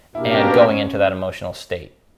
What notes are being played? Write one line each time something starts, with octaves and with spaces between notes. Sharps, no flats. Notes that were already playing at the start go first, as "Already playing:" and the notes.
B2 A#3 D4 E4 G4 A#4
C#4
B3
C#4
C#4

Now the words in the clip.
and going into that emotional state